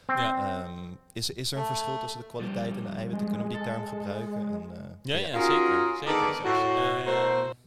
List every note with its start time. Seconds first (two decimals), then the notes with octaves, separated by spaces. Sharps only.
0.09 C4
1.56 A3
2.39 F2 G3 C5
3.13 G#3
3.54 A4
5.34 C#4 D#4 F4 F#4 G#4 A#4
6.06 D3 D#3 G#3 B3 A4 D5
6.44 A2 F#4
7.06 A3 F#4 A#4 C5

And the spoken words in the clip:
Ja. Ehm, is, is er een verschil tussen de kwaliteit en de eiwitten? Kunnen we die term gebruiken? En, eh, Ja, ja, zeker. Zeker zelfs. Ehm,